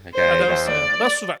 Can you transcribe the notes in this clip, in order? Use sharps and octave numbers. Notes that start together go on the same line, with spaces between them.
C5
D5